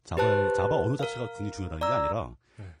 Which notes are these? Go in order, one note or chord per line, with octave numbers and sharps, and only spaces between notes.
G4 B4 C5 A5 F#6
A#4 F5
D5 A#5 E6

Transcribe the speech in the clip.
자바의 자바 언어 자체가 굉장히 중요하다는 게 아니라 네.